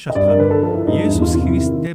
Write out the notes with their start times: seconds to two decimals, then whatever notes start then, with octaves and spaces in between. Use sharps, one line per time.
0.10 D#5
0.15 G2 D5
0.28 A#4
0.40 D3 B4
0.51 A4
0.63 F3 A4
0.75 E4
0.87 G2 D#4
0.99 D#4
1.10 E2 E4
1.22 F4
1.34 C3 F4
1.46 E4
1.57 D#3 E4